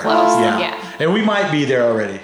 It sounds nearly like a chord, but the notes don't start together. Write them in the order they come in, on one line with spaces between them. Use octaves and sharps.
A3 E4 F4